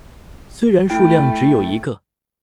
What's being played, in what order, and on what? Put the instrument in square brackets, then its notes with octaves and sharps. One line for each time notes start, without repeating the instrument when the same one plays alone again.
[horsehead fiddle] A3 [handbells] E4 G5